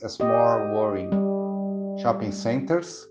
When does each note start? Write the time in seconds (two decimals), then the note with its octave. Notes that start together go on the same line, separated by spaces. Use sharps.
0.20 G4 D#5
1.12 G3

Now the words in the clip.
as more worrying. Shopping centers